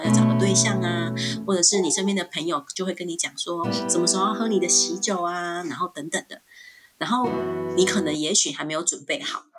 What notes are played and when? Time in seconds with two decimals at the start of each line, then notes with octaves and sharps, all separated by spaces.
0.04 E2 B2 A3 C#4
3.64 G3 B3 E4 G4
7.24 F#2 E3 B3 F#4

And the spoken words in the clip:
要找个对象啊？或者是你身边的朋友就会跟你讲说，什么时候要喝你的喜酒啊？然后等等的，然后你可能也许还没有准备好，